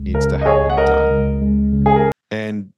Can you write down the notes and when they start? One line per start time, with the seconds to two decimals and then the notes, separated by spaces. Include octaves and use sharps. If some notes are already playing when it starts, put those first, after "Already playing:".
Already playing: C#2 G#3
0.14 C#3 A#4
0.41 D#5
0.45 C#2 G#4 C#5
0.70 F#5
0.77 C#2 A#4 D#5
1.10 C#2
1.42 G#3
1.73 C#3
1.86 G#4
1.96 A#4